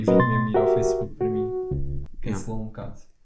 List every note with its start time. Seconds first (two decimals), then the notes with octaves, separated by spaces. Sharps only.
0.08 F#3 C#4 F#4 A#4 B4 D#5
0.19 B2 C6 A6
0.55 F#4 G4 A#4 E5
1.21 F#4
1.71 C#2